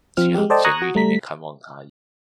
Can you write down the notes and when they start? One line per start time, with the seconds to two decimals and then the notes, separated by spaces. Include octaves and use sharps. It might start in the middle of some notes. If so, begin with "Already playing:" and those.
0.17 F3 C4 F6
0.35 G#3 G4
0.50 A4 C5 D5 D#5 G5 A5
0.65 A#5 C#6 D#6 F#6 G#6 A#6
0.82 F#4
0.95 G3 A3 A#5 B6